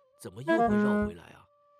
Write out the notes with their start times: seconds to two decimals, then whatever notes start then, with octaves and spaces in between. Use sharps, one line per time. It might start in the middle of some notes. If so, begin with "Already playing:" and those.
0.48 E4
0.58 A#3
0.68 G#3